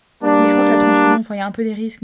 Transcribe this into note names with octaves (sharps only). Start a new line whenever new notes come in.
G3 A#3 D4